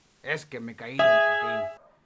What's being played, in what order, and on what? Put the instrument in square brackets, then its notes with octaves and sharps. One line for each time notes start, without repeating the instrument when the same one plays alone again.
[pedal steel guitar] G#4 [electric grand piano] E5